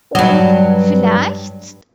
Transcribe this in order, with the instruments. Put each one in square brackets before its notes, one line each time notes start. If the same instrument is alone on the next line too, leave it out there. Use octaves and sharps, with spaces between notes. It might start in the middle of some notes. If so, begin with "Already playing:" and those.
[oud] G2 F#3